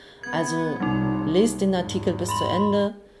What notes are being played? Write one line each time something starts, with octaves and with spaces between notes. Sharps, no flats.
B3 G#6
C2 G3 D#4
E2 G#2
B5 C6 F#7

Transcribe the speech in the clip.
Also lest den Artikel bis zu Ende